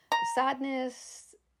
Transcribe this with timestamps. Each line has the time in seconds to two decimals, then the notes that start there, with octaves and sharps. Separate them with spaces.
0.12 A#5